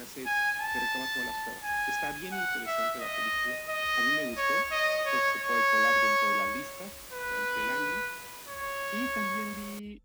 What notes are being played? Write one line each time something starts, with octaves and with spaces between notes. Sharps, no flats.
G#5
A5
G#5
F#5
E5
D#5
D#5
C#5
D#5
C#5
C#5
B4
C#5